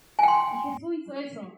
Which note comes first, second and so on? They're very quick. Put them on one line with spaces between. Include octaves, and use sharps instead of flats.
G#5 G5 C6